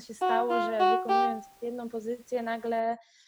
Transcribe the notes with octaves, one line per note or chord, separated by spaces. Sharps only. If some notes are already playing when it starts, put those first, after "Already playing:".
F#4
F4
F#4
G4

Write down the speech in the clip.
się stało, że wykonując jedną pozycję nagle